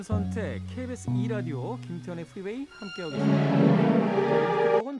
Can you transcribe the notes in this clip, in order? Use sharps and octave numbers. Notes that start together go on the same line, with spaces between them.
F#2
B2
F6
D3 F#3 G#3 A3 C#4
C#3 E3 G3 A3 A#3
G4 G#4 A#4 D5 G#5